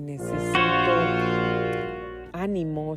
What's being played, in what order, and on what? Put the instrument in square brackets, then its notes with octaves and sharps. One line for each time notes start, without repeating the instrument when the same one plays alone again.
[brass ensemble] A#1 F4
[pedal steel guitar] F#4 C5 C#5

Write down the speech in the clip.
necesito ánimo,